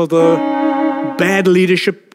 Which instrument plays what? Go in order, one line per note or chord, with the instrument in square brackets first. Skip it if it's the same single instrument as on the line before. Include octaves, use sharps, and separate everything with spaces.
[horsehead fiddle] C#4 D#4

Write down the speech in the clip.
of the bad leadership